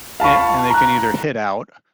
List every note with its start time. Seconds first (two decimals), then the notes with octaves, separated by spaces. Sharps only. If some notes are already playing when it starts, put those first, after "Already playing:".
0.20 F5 A5 B5 C#6
0.70 A#5 F#6